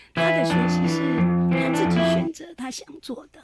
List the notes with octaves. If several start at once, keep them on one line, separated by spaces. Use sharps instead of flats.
E3 E4
F2 D4
E3
F2
E3 C4
D4
F2
E4